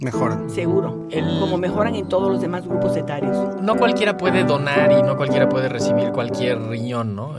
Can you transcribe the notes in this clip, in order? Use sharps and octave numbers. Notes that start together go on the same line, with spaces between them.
E3 A3 E4
E3 A3 E4
F#2 E3 G3 B3 D4
F#2 E3 G3 B3 D4
B2 G3 B3 D4
B2 G3 B3 D4
G3 B3 F#4
G3 B3 F#4
B2 G3 D4 G4 D5
B2 G3 D4 G4 D5
D3 G3 B3 D4
D3 G3 B3 D4
G3 D4 G4 C#5